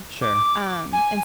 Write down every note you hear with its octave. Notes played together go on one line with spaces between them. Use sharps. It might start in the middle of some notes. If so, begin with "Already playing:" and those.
D6
G#5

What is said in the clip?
Sure. Um, and